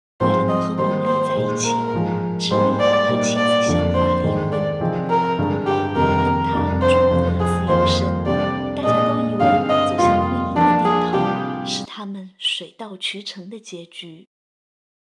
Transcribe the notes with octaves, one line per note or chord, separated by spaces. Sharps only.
G#2 F3 G#3 C4 C5
D#5
D#3 G3 A#3 C5
C5
A#2 G#3 D#4 G#4
A#4
G#2 F3 G#3
G#2 G3 A#3 D#4 G#4 C5
D5
A#2 G3 A#3 D#4
D5
F2 D3 F3 A#3 D4
C5
G#2 D#3 G#3
D5
C3 F3 C4 D#4 G#4
A#4
G2 D3 G#3 D4
G4
F2 C3 D#3 G3 A#4
F2 C3 G3 D4
C5
F2 C3 F3
G#4
F2 D#3 A#3 F4 C5
C3 G3 D4 G4 D5
A#2 G#3 D4 G#4 D#5
G2 D3 G#3 C4 D#4 F5
D#5
F2 C3 G3 A#3 F4
F3 A#3 D4 F4
G#4
C3 G3 D4 F4 G4 G#4